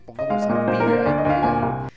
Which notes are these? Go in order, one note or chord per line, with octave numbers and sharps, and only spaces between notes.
D#5
G#3 F5
D#5
A#2
D#5
A#2 C5
A#4
A#3
C5
D2 D5
D#5
D2
F5
A#2 G#5
C2